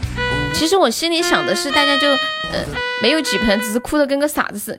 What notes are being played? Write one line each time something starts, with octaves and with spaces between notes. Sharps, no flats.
B4
F4
D#5
B4
B4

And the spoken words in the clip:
其实我心里想的是，大家就呃没有几盆，只是哭的跟个傻子似的。